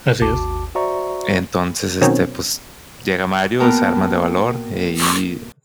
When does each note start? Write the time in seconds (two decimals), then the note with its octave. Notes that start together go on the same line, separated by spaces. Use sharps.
0.21 G#1 D#2 F#4 A5 D6
0.75 F#4 C5 D5 E5 A#5 C#6
2.01 B2 D#3 F#3 C4 C#4
3.60 A#3 B3 F#4 A#4 G5 A5